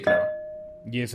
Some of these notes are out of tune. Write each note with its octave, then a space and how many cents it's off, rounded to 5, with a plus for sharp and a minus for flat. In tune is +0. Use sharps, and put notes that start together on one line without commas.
D#5 -20